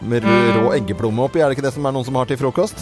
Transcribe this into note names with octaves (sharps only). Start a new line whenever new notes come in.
G3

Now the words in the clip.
Med rå eggeplomme oppi, er det ikke det som er noen som har til frokost?